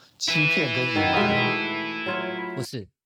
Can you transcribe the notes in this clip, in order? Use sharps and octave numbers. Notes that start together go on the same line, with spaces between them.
E4 B4
D#3 F#4
B2 G#3
A3
F#3 F4 C#5